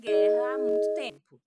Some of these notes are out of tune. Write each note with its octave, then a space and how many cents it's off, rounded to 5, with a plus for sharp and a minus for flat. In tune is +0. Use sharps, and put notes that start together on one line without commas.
E4 -35 G#4 +20 D#5 +0